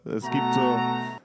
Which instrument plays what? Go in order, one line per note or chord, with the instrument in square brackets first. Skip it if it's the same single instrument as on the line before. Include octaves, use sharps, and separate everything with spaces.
[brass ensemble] B2 A3 F#4 A#5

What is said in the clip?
Es gibt so,